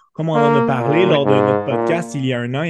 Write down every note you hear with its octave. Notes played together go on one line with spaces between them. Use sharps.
A#3
A#2
G#2
A#2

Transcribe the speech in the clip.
comme on en a parlé lors de notre podcast il y a un an, il